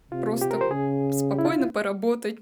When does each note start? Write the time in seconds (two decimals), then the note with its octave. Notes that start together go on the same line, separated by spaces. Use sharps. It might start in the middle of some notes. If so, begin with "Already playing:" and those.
0.11 C3 F4
0.41 G4
0.51 A#4
0.61 C5
0.71 C#3 G#4
1.31 G4
1.39 E4
1.45 F4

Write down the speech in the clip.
просто спокойно поработать,